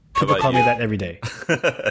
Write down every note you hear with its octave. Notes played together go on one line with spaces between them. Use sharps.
C#6
C#6
A5
G#5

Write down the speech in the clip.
People call me that every day.